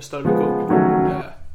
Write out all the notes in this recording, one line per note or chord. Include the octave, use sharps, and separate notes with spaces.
F3 G#3 B3
D#3 F#3 A3 C#4 F#4